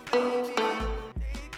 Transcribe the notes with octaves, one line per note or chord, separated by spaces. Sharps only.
B3
A3